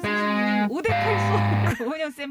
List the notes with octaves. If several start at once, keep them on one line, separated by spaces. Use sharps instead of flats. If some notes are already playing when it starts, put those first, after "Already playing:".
G#3
G#2 F5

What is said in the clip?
씀씀이님, 오데칼솔. 오은영쌤